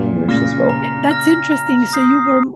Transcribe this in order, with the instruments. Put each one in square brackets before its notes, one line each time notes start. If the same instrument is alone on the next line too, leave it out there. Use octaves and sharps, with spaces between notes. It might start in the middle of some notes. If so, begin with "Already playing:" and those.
Already playing: [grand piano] A#2
[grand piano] A#2 C#3 [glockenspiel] F6 A#6
[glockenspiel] A#5
F6 A#6
A#5
D#6 G6 C7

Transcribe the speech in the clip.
English as well. That's interesting. So you were